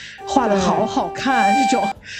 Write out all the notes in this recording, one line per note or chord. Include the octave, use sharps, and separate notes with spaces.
G4
G5